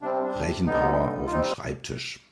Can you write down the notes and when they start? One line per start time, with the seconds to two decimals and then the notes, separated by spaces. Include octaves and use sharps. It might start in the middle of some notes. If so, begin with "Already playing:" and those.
0.02 C3 G3 C4 D4
0.13 C4
0.24 D4
0.67 D#2 D3 G3 B3 D#4
1.27 F4
1.31 G3 C4 D#4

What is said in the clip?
Rechenpower auf dem Schreibtisch.